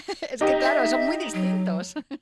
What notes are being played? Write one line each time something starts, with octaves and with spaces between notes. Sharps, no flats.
D#4 G4 D#5
E5
F#3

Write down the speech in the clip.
es que claro, son muy distintos.